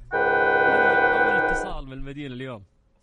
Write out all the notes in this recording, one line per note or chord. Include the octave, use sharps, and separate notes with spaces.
C#2 G#2 D#3 B4 F#5 G5